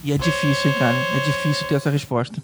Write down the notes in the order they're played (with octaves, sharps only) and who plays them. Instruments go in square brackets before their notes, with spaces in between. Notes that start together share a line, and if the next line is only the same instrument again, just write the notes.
[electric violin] C5 C#5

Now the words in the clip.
E é difícil, hein, cara? É difícil ter essa resposta.